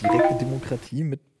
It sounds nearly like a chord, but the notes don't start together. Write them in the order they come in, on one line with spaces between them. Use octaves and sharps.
F5 E4 F4 D#5 G5